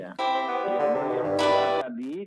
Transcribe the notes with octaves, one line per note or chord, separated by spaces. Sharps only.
C4 E4 G4 C5 G5
C4
B3
G3
D3
C3
B2
G2
E4 B4 D5 G5